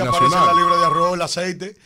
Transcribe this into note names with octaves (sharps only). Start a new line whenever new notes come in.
C#6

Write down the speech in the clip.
aparece la libra de arroz, el aceite.